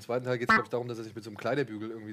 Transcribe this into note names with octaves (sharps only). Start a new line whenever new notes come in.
A3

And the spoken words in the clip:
zweiten Teil geht es, glaube ich, darum, dass er sich mit so einem Kleiderbügel irgendwie